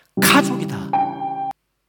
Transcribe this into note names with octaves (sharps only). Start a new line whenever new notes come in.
C#3 E3 G3
G5